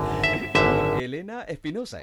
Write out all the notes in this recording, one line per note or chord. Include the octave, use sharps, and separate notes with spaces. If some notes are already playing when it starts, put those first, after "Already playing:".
Already playing: G#1 F#2 D3
E5
G#1 F#2 D3 E5